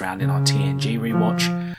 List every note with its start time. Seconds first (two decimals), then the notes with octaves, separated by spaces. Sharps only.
0.20 C#3
1.10 F3